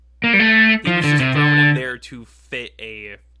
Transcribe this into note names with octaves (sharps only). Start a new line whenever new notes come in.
A#3
G3
A3
F3
D3
C3
D3